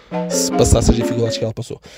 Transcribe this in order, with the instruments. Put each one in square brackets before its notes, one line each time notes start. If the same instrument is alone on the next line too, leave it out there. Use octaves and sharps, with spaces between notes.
[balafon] F3 D#4 B4 D#5 F#5 A5
C4 G#4 A4 C5 C#5
F#3 C4 D#4 G#4 F5
A3 B3 G#4
C4 C#4 F4 G4 D5
C#5